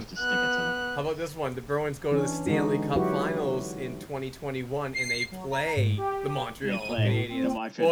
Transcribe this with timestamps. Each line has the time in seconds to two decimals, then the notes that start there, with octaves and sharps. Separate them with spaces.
0.19 B3 F#6
2.12 E3 C#4 D4
2.46 D3 E3 G#3 D#4 F#4
2.96 F#3 E4 F#4 G4 B4
4.94 C7
5.32 F#3
5.52 A#5
5.76 G#2
5.97 G4
6.71 D#7
6.98 A2
7.29 C4